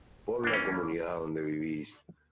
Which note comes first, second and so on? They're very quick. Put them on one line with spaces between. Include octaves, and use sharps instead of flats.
D4 A#3 E3 C#4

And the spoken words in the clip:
por la comunidad donde vivís,